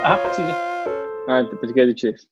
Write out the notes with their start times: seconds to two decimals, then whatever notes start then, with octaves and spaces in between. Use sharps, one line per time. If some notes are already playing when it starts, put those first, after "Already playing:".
Already playing: F4 D#5
0.09 C#5
0.25 C5
0.86 C#4 A4